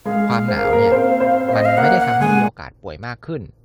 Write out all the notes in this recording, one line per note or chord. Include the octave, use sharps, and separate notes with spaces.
G#3 G#4 F5
C5
A#4
G#4
A#3 A#4
C4 C5
C4 C5
C4 C5 D#5
F5
A#3 A#4 F#5
F#5
G#3 G#4 G#5